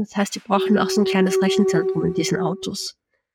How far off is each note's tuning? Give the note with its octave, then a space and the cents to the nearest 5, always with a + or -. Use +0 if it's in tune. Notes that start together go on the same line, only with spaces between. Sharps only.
F#4 +35